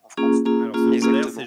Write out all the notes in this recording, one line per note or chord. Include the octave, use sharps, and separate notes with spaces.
A#3 C#4 F4 G#4
A#3 C#4 F4 G#4
A#3 C#4 F4 G#4
A#3 C#4 F4 G#4